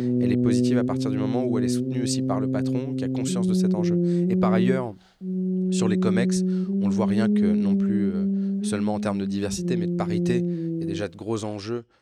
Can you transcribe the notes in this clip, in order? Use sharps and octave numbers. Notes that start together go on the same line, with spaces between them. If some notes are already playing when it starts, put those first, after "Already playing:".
Already playing: B2
C3
B2
C3
C3
F#3
F3
F#3
F#3
G3
G#3
G3
G3
G#3
G3
F3
F3
E3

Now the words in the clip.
elle est positive à partir du moment où elle est soutenue aussi par le patron qui a conscience de cet enjeu. Et par ailleurs, sur les COMEX, on le voit rien que non plus euh, seulement en termes de diversité, mais de parité. Il y a déjà de gros enjeux